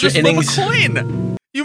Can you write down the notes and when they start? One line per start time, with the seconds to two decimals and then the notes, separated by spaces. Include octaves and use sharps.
0.03 C#3
0.15 A#3 D#4
0.66 A#2 C#3 E3 F#3 A#4
1.09 F#3 B3 D#4 E4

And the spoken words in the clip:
just innings, flip a coin. You